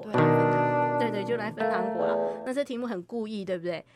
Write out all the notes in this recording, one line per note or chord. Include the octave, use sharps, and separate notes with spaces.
B2 D#3 D4
A3 A#3
E2